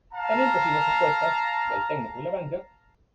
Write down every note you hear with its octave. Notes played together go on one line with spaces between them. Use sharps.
F5 A5 A#5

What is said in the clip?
También pusimos encuestas del técnico y la banca